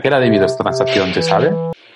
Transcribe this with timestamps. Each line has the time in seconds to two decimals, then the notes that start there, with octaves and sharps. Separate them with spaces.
0.19 C3
0.65 C3
1.11 E3